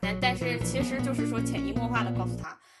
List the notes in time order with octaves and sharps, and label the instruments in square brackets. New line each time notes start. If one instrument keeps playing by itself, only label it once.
[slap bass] A#1 F#3
A#2 F#3
A#2 E3
A#1 E3
A#1 B3
A#2 B3
A#2 D4
A#1 C#4
A#1 C#4
A#2 B3
A#2
A#1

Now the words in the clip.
但但是其实就是说潜移默化的告诉他，